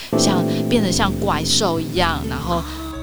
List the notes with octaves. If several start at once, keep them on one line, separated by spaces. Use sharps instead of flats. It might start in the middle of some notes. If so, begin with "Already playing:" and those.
A#2 E3 A3 C4 D4 G4